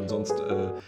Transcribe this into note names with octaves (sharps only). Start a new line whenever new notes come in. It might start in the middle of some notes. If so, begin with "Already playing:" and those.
Already playing: G#2 F#3 B4 D5
A4 C#5
G#4 B4
F#4 A4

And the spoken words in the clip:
umsonst äh,